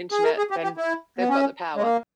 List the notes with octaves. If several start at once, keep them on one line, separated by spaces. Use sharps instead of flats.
G#4
A#4
G#4
G4
G4
E4
B3
C#4
G#3
A#3